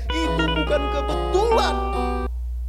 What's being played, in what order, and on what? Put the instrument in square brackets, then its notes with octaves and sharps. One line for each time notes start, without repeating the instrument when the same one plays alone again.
[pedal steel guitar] B4
[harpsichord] C#3 E3
[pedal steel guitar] A#4
B4
A#4
[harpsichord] D2 [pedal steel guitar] G#4
[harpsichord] D3 F3
[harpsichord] B2 [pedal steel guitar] G4
[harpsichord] F#3 B3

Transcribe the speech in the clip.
Itu bukan kebetulan.